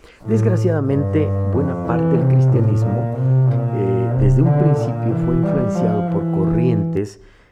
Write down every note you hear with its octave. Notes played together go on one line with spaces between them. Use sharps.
A2
G2
F2
E3
C3
A2
A#2
C3
A#2
C3
D3
A#2
E3
G3
F3
E3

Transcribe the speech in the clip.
Desgraciadamente, buena parte del cristianismo eh, desde un principio fue influenciado por corrientes